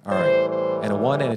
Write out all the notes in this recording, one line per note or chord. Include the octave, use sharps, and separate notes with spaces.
A2 E3 G3 C5
C5